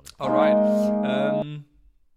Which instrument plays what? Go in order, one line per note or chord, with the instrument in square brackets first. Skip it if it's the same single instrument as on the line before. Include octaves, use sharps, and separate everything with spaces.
[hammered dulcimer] G#3 A#3 D#4